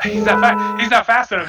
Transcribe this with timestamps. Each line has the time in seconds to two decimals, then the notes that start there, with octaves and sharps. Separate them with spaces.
0.05 G#3
0.16 A4
0.26 B4